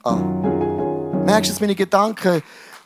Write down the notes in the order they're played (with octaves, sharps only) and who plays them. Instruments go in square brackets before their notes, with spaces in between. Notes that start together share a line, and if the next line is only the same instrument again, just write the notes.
[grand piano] F#2 D#3 F#3 C#4 F4
F#2 D#3 F#3 C#4 F4 G#4 G#5
G#4 G#5
F#2 D#3 F#3 C#4 F4 G#4 G#5
F#2 D#3 F#3 C#4 F4